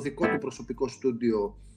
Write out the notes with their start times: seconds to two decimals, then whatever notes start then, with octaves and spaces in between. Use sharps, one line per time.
0.23 F#2 D3 G3 A3 B3 E4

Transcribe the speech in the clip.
δικό του προσωπικό στούντιο